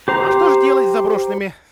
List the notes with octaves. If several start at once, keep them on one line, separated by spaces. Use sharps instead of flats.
G4 C5 A#5